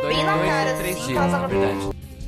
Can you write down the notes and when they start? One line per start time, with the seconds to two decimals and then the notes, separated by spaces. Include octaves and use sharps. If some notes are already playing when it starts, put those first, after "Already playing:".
Already playing: C5
0.11 D#3
1.15 F2 F3
1.49 G2 G3